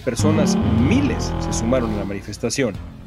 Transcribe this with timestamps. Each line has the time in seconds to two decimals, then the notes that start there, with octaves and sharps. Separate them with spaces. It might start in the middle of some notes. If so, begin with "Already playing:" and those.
0.19 G#2 G#3
0.35 F#3 A3
0.61 E2 G#2 C3 C4
1.03 E1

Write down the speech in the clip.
personas, miles, se sumaron a la manifestación.